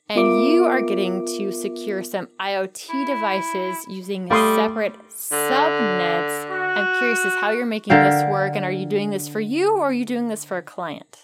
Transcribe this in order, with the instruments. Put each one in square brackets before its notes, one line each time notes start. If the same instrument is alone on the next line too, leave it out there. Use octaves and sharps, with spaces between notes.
[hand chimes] B3 F4 A#4 E5 D6 D7
[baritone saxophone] E4
[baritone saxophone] G3 [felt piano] A3 [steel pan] F5 C6 D#6
[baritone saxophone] D3
[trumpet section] F#4
[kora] D3 A#4 F5 G5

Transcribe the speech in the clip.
And you are getting to secure some IoT devices using separate subnets I'm curious as how you're making this work and are you doing this for you or are you doing this for a client?